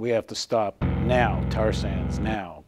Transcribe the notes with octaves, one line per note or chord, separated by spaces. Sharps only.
C2 F2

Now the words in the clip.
We have to stop now. Tar sands now.